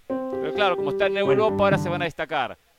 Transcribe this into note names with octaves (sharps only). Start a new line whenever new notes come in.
C4
G4
G4
G3
G3
G4
G2
D3